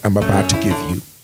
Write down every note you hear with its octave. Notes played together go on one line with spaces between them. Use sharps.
F#2 A3
C#4
E4
D3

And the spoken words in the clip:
I'm about to give you